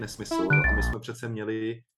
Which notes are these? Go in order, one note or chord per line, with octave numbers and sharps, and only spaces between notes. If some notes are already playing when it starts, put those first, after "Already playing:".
E4
D3 F#6 D7
B1 A6
A#1